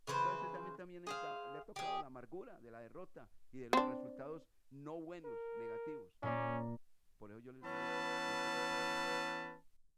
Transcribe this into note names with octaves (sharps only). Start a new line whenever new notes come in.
C#3 E3 B4 C5
G#4 C5 F5
G4 G#4
C4 D4
A#4
A#2 A#3 C#4 D5
E3 B3 C#4 B4 A5